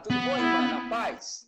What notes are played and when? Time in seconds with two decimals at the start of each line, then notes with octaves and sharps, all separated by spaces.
0.10 B3
0.39 E4